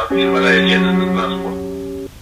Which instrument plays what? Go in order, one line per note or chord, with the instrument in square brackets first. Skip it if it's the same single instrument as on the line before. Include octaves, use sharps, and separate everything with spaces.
[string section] F#3 [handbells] C#4 G4 C#5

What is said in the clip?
la firmele aeriene de transport.